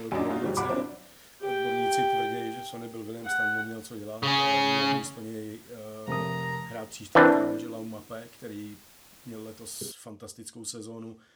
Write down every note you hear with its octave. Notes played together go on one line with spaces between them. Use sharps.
F#2 F#3 D4 D#5
A3 D#4 F4 F#4
G1 B2 F3 G3 D5
B1 F4 F#5 A#5 B5 D6
F#3 C4 D4 E4
G4 G5
F#5
C#3 C#4
F1 C3 A#4 A#5 D#6
E3 C4 D4 A#4 B4